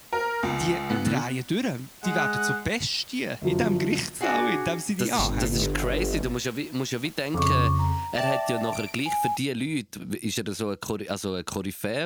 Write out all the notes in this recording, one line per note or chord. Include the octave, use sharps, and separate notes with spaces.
A#4
C#2
B3
G#3 F#5
G1 F#2 F3
D4 F#4 G#4 G#5
G1
F2 C#3 C#6 D6
A#5
D5 E5 G5 A5 A#6
D7
G#5